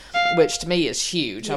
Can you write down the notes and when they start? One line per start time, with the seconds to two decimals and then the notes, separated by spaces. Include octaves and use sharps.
0.14 F5